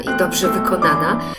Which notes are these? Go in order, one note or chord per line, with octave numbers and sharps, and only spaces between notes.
B2 A3 C4 F#6
B2 A3 C4 E6
F#2 E3 B3 D4 D6